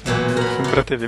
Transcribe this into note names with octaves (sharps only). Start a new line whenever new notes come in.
E2 A#2 F#3 E5
A#4 B5
C3 F#5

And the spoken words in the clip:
É um filme pra TV.